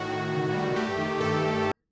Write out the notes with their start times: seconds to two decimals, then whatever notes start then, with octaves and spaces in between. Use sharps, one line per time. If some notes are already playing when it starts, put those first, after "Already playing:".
Already playing: A2 D#3 F#4
0.10 A2
0.32 A2
0.54 G3
0.76 A3 G4
0.98 D#3
1.20 G2 A4
1.42 D#3